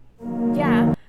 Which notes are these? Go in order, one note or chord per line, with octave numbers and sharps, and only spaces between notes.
F#1 F#2 D#3 F#3 A#3